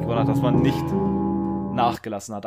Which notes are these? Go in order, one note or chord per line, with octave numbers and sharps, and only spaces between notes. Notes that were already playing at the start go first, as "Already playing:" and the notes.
Already playing: E1
C#3
E2
G3